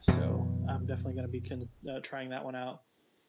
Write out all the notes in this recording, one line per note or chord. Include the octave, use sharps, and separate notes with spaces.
F#2 B2 E3 F#3